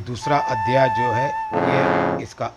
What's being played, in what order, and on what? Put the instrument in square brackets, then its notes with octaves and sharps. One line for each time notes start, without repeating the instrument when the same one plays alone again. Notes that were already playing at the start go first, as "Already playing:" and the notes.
[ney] A5
[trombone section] F2 A2 C#3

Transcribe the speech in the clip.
दूसरा अध्याय जो है, ये इसका